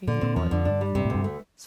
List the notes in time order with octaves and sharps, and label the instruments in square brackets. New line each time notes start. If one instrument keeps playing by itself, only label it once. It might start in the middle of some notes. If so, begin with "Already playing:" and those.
[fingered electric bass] A#2 [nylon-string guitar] D3
[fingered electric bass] A#2 [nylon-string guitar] C4
[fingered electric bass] E2 [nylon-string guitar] F3
[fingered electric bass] F2 [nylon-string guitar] D3
[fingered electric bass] G2 [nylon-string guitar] D4
[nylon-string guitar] G3
[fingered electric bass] G2 [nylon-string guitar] C3
[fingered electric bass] A2
[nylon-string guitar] D2 [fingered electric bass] G2
[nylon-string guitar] A3